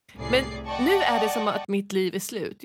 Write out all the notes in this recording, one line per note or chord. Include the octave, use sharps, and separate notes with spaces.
C2 A2 C3 G#4 D5 C7
D5 D#5 F#5 G5 A5 C#6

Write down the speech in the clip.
Men nu är det som att mitt liv är slut.